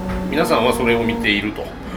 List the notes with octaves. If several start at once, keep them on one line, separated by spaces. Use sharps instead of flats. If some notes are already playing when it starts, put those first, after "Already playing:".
Already playing: F#3
A#3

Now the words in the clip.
皆さんはそれを見ていると。